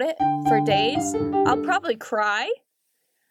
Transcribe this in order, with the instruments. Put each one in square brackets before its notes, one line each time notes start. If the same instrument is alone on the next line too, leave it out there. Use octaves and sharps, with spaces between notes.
[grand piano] D3 G5
D3 G5
G2 G5
G2 F5
A4
G2
G4
G2
A4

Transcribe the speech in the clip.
it for days. I'll probably cry.